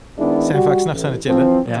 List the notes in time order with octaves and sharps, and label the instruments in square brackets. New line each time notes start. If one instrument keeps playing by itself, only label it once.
[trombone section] D#3 G#3 B3 D4 E4
G3 F#4
A1
E3 F3 C4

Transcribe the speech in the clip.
zijn vaak s'nachts aan het chillen. Want Ja.